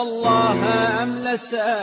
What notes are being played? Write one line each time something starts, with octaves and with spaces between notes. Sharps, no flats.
F2 B2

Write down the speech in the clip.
الله أملس